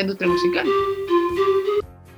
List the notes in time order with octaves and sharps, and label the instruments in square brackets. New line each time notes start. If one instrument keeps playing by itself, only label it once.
[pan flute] F4
G4
F4
G4
G#4